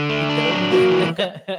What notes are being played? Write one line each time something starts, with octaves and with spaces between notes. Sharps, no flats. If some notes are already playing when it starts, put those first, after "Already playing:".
Already playing: D3
A3
D4
F#3
A#3 F#4
E3